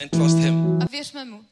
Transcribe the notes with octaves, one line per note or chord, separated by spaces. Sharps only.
E3
F#3